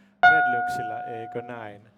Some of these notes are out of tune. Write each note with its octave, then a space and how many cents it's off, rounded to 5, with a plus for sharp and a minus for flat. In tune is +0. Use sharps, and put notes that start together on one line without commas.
F#5 -40